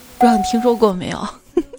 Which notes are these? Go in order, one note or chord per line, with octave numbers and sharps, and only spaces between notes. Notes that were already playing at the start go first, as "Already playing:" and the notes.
F#5